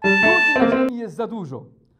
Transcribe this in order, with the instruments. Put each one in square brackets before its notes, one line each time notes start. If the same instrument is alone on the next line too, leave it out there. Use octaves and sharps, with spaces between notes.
[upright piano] G3 [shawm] A5
[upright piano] A3
C4
A#3
C4